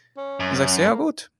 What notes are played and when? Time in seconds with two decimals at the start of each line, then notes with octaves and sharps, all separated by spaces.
0.17 C#4
0.40 F#2
0.54 C#4
0.82 A#3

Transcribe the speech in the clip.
Und sagst du, ja gut,